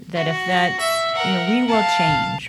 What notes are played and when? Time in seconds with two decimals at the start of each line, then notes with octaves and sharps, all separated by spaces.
0.15 F#4
0.80 E5
1.15 A#4 F#5
1.68 F5 A5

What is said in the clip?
that if that's you know we will change